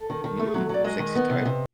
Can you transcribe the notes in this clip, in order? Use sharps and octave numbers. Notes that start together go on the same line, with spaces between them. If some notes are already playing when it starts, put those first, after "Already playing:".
Already playing: A4
D#3
D#3
A3
F#3
F#3 D5
G#3 D#5
D#3
B3
C3
C3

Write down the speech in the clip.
Mm, sexy Time?